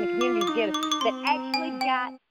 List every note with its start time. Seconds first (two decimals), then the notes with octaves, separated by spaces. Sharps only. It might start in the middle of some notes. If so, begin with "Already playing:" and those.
Already playing: F4
0.21 D6
0.41 D6
0.47 D#4 D#6
0.74 D6
0.83 D#6
0.92 D6
1.01 C4 C6
1.27 A#5
1.54 G#5
1.81 G5